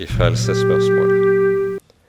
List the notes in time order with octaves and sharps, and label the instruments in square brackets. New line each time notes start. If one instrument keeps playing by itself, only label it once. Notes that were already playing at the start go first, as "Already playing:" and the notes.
[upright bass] A#2 F#3
[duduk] G4